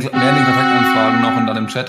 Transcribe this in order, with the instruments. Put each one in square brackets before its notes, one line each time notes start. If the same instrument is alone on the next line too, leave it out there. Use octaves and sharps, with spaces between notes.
[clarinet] C4 [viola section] F#4